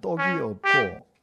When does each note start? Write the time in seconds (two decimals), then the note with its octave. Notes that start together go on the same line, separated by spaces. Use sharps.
0.18 C#4
0.65 G4